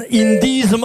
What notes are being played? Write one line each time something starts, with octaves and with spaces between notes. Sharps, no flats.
A4 C5 D5